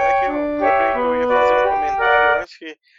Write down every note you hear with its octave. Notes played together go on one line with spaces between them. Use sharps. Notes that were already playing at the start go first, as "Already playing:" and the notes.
Already playing: C#5 G5
D4
G4 C#5 E5
B3
F#4 B4 D5
G4
A#4 D5 F#5